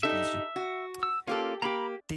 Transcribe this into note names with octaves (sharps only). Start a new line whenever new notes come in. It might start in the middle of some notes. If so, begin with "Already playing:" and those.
D#4 G4 A4 E5
F#4
E6
A#3 C#4 F4 G4 A4 F5
A#3 G4 A#5 B5 D6